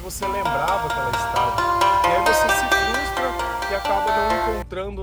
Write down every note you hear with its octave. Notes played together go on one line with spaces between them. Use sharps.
G3
A#3
A#3
A#3
A#3
G3
F4
G3
F3
D#4
G4
G4
G4
F3
A#3
G4
D4
A3
F3